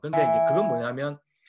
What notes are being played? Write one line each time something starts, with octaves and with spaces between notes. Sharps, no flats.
E3